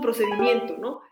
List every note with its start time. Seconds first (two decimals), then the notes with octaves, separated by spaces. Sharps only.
0.24 B5
0.32 G#5
0.39 G4
0.47 E5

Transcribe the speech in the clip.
procedimiento, ¿no?